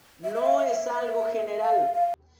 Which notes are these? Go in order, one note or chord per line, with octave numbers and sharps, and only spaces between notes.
E5
E5
F5
E5
E5
F5
F5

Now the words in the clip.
No es algo general.